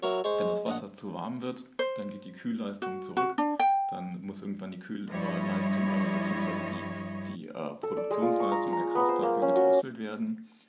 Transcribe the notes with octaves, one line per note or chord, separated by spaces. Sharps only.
F#3 E4 A#4 C#5
G#3 C5 C#5
A#1 D#5 F#5
C5
F#4
F#4
D4
G5
G2 F3 G3 E4 C#5 D#5
A4
D5
G#3
F4
C#6
A#5
A#5
B3
C5
A#3
C#4
F#4